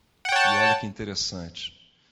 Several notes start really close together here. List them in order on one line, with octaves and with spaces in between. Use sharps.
F#5 G5 C#5 A5